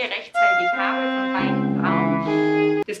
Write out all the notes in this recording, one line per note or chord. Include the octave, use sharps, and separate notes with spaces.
F5
C4
C#2
E3
D#3 G#4